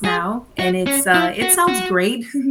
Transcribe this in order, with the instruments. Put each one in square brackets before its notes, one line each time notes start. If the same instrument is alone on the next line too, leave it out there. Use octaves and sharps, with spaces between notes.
[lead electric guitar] G#4
F#4
C#4
E4
F#4
F#4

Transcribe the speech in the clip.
now, and it's uh it sounds great,